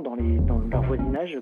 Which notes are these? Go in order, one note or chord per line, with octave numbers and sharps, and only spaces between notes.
D#2
D1
A#1 C3
G1 C#4